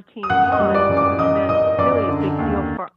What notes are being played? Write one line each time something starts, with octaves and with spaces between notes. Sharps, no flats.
D#6
F#2 F#5 F#6
D#5 D#6
G3
D5 D6
F#2
D5 D6
F#2 D#5 D#6
F#2 D#5 D#6
F#2 D5 D6
D3
D#2